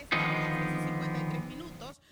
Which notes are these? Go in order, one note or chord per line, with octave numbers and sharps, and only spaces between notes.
D3 D#3 F3 G#3 B3 D#4